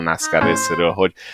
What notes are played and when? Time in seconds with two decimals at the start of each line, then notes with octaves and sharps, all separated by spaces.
0.22 D#4
0.41 A2 C#4 C5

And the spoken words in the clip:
NASCAR részéről, hogy